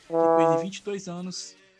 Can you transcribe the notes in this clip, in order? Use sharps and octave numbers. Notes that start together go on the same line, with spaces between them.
E3